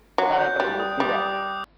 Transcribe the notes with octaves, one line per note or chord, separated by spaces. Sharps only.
F#3 F#6
G6
G3 F#6
D#6
G3 D6
D#6